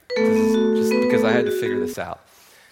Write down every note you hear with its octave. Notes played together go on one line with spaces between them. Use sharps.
B4
A3 B3 A4
B3
F#4
F#4
B3 B4
B4
A3 B3 A4
F#4 G#4
F#4
B3 G#4